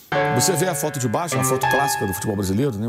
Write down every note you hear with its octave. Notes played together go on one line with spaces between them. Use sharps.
D3 C#5
C3
G#5 A5